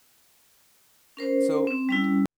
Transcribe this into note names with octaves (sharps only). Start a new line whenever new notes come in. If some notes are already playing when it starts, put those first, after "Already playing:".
C#4 A#4 C5
C4
G3 C#4 E4